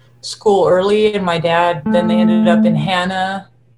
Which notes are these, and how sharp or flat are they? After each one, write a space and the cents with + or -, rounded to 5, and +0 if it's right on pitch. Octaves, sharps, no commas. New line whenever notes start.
A3 -15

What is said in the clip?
school early, and my dad then they ended up in Hanna